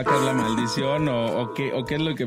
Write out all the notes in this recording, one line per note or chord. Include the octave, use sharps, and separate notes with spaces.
A3 D#4 A#4 B4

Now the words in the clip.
a caer la maldición? o, qué, ¿O qué es lo que